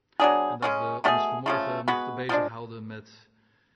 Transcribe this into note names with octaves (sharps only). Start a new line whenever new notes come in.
F#3 B3 D4 G#4
C#3 G#3 C#4
B2 A3 C#4 G#4
C#3 F3 A3
G#3 B3 F#4 B4
F3 G#3 D4